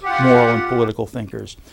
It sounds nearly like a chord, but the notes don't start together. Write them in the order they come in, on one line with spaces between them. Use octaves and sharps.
G4 F#5 F4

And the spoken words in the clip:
moral and political thinkers